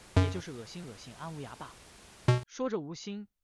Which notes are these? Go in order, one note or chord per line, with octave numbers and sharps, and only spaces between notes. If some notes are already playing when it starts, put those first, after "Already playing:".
F#2
B2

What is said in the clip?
也就是恶心恶心安无涯罢了。说着无心。